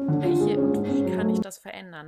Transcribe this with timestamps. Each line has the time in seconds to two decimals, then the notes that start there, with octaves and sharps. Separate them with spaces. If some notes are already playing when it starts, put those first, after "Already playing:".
Already playing: C#4
0.08 D3
0.24 F4
0.40 G#3
0.57 C#4
0.73 G#2
0.88 C#4
1.05 F#3
1.21 A3